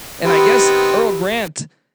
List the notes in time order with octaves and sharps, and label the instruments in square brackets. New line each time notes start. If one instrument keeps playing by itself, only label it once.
[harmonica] D#3 B3 C4 [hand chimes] G4 B5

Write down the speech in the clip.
and I guess Earl Grant